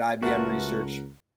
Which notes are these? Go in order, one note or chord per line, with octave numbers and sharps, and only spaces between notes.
C#2 A3 B3 F4 F#4 A#4 F#5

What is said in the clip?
IBM Research